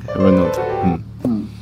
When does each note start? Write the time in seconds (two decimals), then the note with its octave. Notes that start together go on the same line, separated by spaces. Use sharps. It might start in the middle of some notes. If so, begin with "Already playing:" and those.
0.08 D5
0.20 C5
0.32 B4
0.45 A4
0.57 F#4
0.69 G4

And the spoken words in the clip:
Evernote，嗯